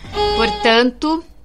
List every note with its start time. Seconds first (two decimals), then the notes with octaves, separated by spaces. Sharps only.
0.14 G#4